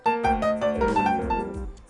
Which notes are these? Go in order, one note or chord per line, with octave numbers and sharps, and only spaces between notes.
A#3 A5
D2 G5
D2 D#5
D2 D5
G3 A#4
D2 A5
G5
A#3
A5
G3